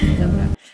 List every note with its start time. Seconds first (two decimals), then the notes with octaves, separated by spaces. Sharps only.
0.02 F1 D#2 D3 G3
0.18 F3
0.33 G3